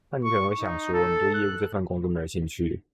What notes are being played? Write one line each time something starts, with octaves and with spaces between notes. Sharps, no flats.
C#6
D#4
A4
F#6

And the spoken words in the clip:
那你可能会想说，你对业务这份工作没有兴趣。